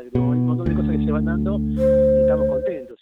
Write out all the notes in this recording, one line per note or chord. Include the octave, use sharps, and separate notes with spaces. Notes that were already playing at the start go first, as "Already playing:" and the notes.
B2
D2
C5